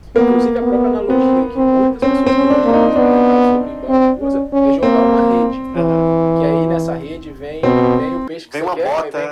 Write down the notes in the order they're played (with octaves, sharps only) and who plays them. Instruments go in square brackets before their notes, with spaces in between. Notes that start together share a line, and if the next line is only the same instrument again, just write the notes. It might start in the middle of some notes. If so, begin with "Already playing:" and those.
[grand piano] A#3 [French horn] B3
[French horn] B3
[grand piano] B3 [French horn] C4
[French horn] C4
[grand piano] C4 [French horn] C#4
[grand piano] C4
[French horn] C#4
[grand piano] D4
[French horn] A#3
[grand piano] D#4
[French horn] B3 [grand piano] D4
[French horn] C4
C#4
C#4
[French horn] A#3 [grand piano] C4
[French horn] E3
[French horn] B2 [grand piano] C4